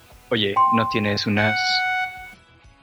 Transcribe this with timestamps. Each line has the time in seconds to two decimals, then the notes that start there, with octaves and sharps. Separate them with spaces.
0.56 G5 C6
1.36 F#5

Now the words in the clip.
Oye, ¿no tienes unas